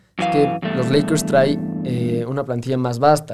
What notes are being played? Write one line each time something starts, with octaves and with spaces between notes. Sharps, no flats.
F#2 E3 F5
E2 G2 A3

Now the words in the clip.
es que los Lakers traen eh, una plantilla más vasta.